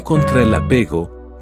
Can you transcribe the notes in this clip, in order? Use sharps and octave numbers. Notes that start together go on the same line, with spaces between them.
E2 D3 G3 C#5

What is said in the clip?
contra el apego,